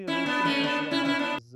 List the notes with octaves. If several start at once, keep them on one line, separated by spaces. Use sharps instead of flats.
C#4 E4
B3 D4
A3 C#4
B3 D4
C#4 E4
C#4 E4
B3 D4